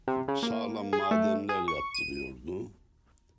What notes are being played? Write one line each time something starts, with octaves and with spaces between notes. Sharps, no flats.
C3
C#3
A#3
G#4
A3
G#4
C#6
D#7